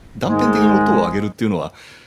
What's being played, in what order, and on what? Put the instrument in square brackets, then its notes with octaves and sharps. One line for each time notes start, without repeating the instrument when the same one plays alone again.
[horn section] G#2 D#3 G#3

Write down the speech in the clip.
断片的に音を上げるっていうのは